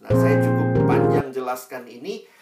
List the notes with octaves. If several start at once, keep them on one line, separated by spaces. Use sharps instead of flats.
A#2 F3 C4 G#4 C5
D#3 G#3 C#4 G4 A#4
F4 G#4
G#4